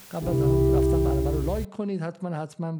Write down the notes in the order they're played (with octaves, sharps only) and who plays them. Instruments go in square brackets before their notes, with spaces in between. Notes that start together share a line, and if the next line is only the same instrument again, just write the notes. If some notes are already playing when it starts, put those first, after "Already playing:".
[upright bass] E1 C2 [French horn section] E4 G4